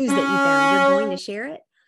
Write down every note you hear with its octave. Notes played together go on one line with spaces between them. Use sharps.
C#4